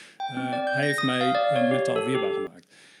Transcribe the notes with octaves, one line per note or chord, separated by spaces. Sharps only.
G5
C4
D5
G6
A#6
D#6
F5
D5
C#5
G4
A4
G4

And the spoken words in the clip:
Eh, hij heeft mij mentaal weerbaar gemaakt.